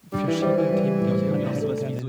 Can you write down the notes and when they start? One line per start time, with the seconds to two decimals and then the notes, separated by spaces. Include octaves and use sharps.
0.12 G3 D4
0.27 E3
0.42 G3 C5
0.57 E3
0.71 E3 G3
1.01 A2
1.30 D4
1.60 A4